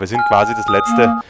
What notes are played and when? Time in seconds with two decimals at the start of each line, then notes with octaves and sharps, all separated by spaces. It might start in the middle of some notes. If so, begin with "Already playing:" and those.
0.15 G#5 F6
0.68 D#6
0.86 A#3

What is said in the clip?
Wir sind quasi das letzte,